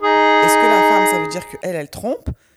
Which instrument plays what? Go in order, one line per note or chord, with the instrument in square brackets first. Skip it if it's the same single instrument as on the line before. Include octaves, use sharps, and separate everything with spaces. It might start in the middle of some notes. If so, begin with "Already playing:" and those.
[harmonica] D#4 G#4